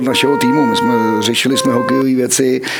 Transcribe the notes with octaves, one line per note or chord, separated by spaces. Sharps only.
A#4
C5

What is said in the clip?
našeho týmu. My jsme řešili jsme hokejové věci,